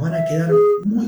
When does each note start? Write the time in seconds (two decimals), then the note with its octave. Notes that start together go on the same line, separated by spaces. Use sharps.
0.11 E5
0.49 G#4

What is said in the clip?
van a quedar muy